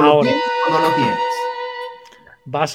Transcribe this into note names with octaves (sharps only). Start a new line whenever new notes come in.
B4 A#5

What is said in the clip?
lo tienes o no lo tienes. Vas